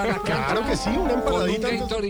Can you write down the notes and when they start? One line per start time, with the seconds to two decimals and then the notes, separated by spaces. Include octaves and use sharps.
0.09 G4
0.16 G#4
0.24 A4
0.31 G#4 A#4
0.49 E4 F#4
0.64 C#4 D4 E4
0.74 C4
0.85 B3 C#4 D#4
0.95 A#3
1.05 A3 C4 D4
1.71 G3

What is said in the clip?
a la cancha Claro que sí, una con un empanadita. antes de- Gatorade